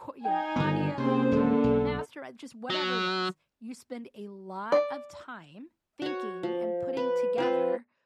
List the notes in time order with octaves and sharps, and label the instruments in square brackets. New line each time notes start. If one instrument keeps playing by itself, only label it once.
[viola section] D#4 G#5 [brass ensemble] G5
[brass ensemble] G1 [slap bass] D3 D#3 B3
[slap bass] C3 [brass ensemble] A#3 C#4 [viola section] C4 G#4 C5
[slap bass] D#1 G#3 [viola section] D3 A4
[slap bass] B1
[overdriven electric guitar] F#3
[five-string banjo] D5
[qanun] F#4 C#5
F3
B4
C4 F4 B4